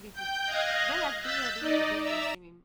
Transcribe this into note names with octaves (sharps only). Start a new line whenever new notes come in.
G5 G6
D#5 F5 F#6 G#6 A#6
E6 F#6 G6 A6 B6
D#4 D5 D#5
D5 E5 A#5 E6